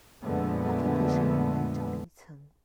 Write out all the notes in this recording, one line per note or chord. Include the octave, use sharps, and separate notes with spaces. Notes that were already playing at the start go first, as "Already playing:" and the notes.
F2 A#2 D3 G#3 A3 B3